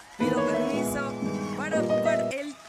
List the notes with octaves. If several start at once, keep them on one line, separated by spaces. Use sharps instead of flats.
E2 D#3 A#3 B4
C#5
E5
A#2 G#3 B3
G2 D#3 G#3 B3
A#2 G3 A#3 D#5
D#5
E5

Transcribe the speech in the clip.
Pido permiso para ocupar el